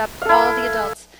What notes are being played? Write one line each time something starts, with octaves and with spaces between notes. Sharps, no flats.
E4 A4 F5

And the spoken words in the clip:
up all the adults